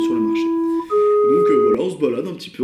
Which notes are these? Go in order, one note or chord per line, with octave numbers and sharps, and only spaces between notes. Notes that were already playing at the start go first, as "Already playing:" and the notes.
Already playing: E4
G#4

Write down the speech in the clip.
sur le marché. Et donc euh, voilà, on se balade un petit peu.